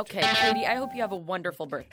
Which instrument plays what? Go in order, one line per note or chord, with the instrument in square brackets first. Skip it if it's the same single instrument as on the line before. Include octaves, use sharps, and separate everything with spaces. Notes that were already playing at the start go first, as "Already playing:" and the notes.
[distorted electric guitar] A3 [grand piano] G5
[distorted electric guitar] A3
[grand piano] G5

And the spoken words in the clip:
Okay, Katie, I hope you have a wonderful birthday.